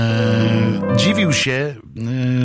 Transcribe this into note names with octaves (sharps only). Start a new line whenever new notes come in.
B3
G2
E3
G2
B3
C5
G2 D5
E3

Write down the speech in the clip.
dziwił się